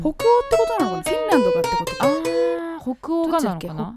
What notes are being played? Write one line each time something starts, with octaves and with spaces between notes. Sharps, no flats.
C#5
E5
F#4
D#4
B4
A#4
C5
C#5
B4